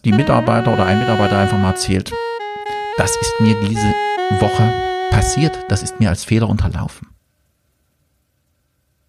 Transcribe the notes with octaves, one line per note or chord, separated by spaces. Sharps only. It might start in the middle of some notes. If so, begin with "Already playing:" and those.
F#4
D#4
F#4
A#4
G#4
G#4
A#4
G#4
F#4